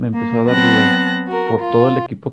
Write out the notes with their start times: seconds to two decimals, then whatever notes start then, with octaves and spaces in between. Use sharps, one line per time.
0.13 A#3
0.47 F#3 B3 C4 A5 F#6 A#6
1.27 F#4 A#4
1.58 F4